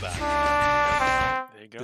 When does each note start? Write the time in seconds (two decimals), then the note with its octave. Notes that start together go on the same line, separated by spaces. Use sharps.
0.21 D4
1.00 C4